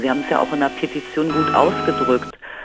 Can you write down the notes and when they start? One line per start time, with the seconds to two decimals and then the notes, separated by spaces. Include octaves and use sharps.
0.08 C4 D#4 F#4 G5
1.30 F2 D#3 E3 G#3 F#4 A4 E6
1.58 B3 G#4